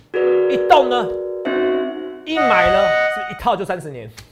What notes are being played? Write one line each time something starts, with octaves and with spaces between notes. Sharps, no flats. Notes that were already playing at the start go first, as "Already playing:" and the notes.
F#4 G#4 A#4 B4 D5
C4 C#4 D#4 F#4 C5 E5
D#5 F#5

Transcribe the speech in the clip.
一动呢，一买呢，是不是一套就三十年？